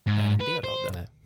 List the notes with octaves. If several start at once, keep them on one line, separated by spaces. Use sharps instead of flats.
G#2
B4
C5